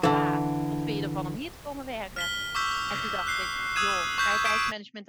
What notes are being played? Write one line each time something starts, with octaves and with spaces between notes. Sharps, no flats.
D3 E3
F6 B6 G7
C#6 D6 E6 G6 B6
F#6 C7 G7
D#6 E6 F#6 G#6 D#7 E7
C#6 G6 B6
C#6 E6 G6 B6 D7 E7